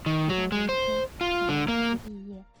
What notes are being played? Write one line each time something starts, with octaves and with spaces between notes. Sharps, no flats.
D#3
F#3
G#3
C5
F4
D3
A#3